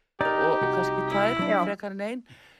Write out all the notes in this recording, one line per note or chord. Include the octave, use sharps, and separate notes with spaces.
D#4 G4 A#4 D5
C2 F#4
E4
F#3 D4